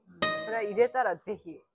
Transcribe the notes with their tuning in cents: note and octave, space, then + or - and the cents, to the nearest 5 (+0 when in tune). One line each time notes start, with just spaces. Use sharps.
D#5 +0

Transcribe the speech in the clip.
うんそれは入れたらぜひ。